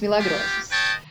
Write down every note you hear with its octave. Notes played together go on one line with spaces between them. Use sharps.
B3 F4 G4
B4 C#5 D#5 G5 A5